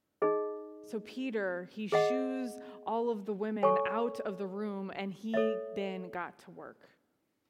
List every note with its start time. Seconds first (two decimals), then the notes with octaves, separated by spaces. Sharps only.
0.22 D#4 G#4 D#5
1.92 G#4 D#5 F#5
3.63 A4 C#5 G#5 C#6
5.34 A4 C#5 E5